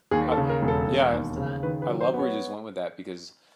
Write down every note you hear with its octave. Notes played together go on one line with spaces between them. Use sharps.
D#2 G#4
A4
C#3
A#4
E1
A4
E1
D#2
C#3
D#3 B4
B4
F#3
C5
B3
C#5